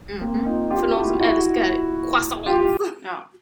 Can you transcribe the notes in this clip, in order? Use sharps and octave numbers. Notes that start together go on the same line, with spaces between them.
A#3 C4
D#4 F4
F4 G4
E4 F#4
E4 F#4
F4 G4